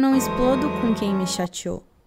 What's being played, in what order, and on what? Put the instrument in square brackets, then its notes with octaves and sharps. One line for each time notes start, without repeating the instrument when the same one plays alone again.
[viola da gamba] E2 F#3 G#3 [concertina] A3 C5 D#6
[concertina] C#4